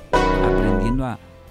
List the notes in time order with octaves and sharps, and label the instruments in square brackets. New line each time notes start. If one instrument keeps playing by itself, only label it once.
[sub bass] D1 [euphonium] F#2 [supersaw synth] D#3 F#4 [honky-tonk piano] B4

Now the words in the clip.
aprendiendo a